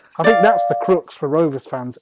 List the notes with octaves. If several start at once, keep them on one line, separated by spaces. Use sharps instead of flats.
D5 F5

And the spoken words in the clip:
I think that's the crux for Rovers fans.